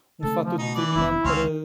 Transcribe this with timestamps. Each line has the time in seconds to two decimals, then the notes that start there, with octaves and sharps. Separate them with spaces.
0.23 C#3 A3 A4
0.45 F3
0.58 B2 D#4
0.75 E3 D5
0.95 F1 B3 E4
1.24 C#2 D3 C4 C#4 F5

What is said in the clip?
um fator determinante para